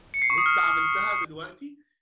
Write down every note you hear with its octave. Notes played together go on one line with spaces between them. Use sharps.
C#7
C7
C#6
D#6
F6